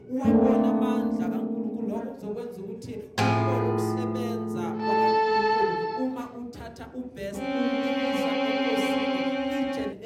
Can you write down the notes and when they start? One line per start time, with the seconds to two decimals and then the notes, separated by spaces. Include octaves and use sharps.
0.25 A3 A#3 C4 D4
3.18 A2 F3 G#4
4.78 A4 A5
7.37 C4 C#4